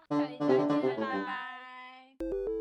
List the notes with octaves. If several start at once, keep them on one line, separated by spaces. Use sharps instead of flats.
D3
D3
C3
D3
D3
C3
A2
G2